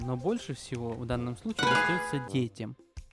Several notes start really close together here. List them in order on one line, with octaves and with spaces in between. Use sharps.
F#5 B4 G#5 F5 G#4